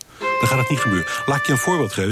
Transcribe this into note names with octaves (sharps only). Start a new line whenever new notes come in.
C5
D5
D5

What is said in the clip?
Dan gaat het niet gebeuren. Laat ik je een voorbeeld geven.